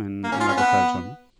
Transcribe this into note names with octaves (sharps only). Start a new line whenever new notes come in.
A#3
C#4
F4
C#4
B3